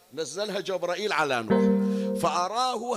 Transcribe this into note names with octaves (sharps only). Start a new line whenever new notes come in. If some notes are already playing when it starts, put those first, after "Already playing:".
G3 A#3 A#4 C5